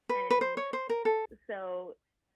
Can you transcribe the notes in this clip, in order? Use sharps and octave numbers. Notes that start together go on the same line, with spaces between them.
B4
B4
C5
C#5
C5
A#4
A4